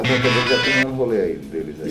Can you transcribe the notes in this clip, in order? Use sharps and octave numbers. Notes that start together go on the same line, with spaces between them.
B2
B2 E4
B4
G3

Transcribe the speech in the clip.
Então quer dizer que já tem um rolê aí deles aí.